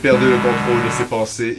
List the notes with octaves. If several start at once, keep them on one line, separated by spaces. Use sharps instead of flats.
B2 D3 F#3 G#3